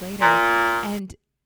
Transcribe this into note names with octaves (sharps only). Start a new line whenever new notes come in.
A#2